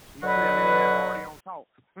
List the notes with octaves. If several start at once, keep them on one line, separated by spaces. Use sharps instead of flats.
B2 D3 F#3 F#4 B4